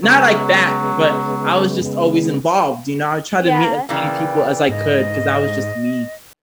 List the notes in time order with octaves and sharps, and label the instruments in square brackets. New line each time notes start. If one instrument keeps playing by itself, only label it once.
[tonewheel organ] C#3 G#3 B3 [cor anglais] F#3
[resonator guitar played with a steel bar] C#3 E3 A#3 [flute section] B4 D5 G5
[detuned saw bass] G#2 [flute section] D#5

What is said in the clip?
not like that, but I was just always involved. You know, I tried to meet as many people as I could because I was just me.